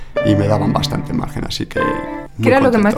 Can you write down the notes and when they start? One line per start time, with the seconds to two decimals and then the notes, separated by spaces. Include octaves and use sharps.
0.17 B2 D3 D5
1.77 D4 E4 C5 C6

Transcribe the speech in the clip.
y me daban bastante margen, así que... ¿Qué era lo que más contento.